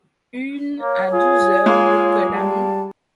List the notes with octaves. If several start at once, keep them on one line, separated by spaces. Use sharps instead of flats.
A#3 C#5
F4 G#4
G#3 A#3 F4
G3 A5